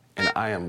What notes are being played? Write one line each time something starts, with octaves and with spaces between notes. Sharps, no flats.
A#4